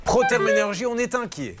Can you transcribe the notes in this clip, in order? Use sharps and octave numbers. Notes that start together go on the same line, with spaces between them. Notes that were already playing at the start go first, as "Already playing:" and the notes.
G5
B4
G4
C#5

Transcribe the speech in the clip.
Proterme Énergie, on est inquiet.